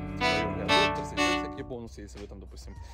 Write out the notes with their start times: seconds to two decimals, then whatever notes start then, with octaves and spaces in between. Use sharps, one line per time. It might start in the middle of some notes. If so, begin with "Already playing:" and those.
Already playing: F#2 D3
0.20 B3 E4
0.68 A3 D4
1.17 D4 F#4